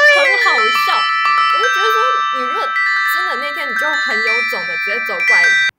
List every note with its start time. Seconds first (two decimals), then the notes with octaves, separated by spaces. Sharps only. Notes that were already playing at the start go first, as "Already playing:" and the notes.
0.08 D7
0.25 B6
0.41 A6
0.58 E6
0.75 D6
0.92 E6
1.09 E6
1.25 D6
1.38 E6
1.50 E6
1.63 G6
2.76 B6
2.86 A6
2.96 G6
3.06 A6
3.76 G6
3.93 A6
4.11 B6
4.27 D7
5.20 D7
5.28 B6
5.44 G6